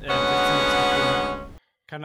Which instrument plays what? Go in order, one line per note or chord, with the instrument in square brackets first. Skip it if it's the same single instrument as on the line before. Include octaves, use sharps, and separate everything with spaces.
[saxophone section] D2 G#3 B3 C#4 C#5 F#5